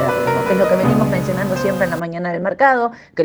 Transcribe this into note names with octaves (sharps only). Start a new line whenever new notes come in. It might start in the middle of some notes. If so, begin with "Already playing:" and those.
Already playing: G1 F#2 D5
B4
A#4
B4
D#5
C#2 B2 G#3 B3 D4
C5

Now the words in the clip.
de riesgo, que es lo que venimos mencionando siempre en la mañana del mercado, que